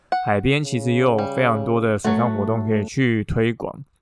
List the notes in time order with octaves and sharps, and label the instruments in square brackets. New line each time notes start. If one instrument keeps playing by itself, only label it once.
[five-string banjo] F#5
[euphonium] C#3
[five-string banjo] G3
[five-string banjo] F#3 F#4 [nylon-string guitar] A3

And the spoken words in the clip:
海边，其实也有非常多的水上活动可以去推广。